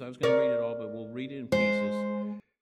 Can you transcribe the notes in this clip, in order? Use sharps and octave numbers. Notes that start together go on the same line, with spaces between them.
A#4 C#5 D5
G#3 C5